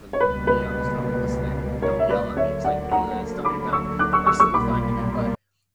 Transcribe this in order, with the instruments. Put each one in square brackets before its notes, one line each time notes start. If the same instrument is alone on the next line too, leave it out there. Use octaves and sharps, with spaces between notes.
[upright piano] C#5
[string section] C#2 B2 G3 A#3 [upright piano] B4
[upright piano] B4
A#4 C#5
E5
B4 D5
[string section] D2 D3 F#3 A#3 [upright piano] C#5 E5
[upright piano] D5 F#5
F#5 A#5
B5 D6
C#6 E6
D6 F#6
C#6 E6
C#6 E6
C#6 E6
[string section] B1 A#2 G3 A#3 [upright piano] B5 D6